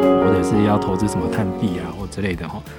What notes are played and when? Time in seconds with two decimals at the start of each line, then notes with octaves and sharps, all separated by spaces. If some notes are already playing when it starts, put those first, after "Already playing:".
Already playing: F#2 F#3 C#4 G#4
0.22 A#4
0.54 G#4
1.18 F#2 F#3 A#3